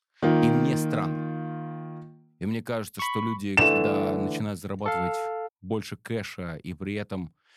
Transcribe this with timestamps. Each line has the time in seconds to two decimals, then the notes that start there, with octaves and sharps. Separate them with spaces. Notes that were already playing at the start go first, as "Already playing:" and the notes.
0.22 D#3 A#3 F4
2.99 B5 C#6
3.57 D3 E3 A3 E7
4.86 A4 F5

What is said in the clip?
И мне странно. И мне кажется, что люди, когда начинают зарабатывать больше кэша и при этом